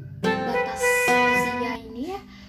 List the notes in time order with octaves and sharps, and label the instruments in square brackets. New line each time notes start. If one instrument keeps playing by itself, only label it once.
[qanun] C4 [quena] A4
[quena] B4
B4
[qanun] B3